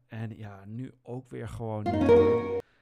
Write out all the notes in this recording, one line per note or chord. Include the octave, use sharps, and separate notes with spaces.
F4
D#4
C#4
A#4
F#4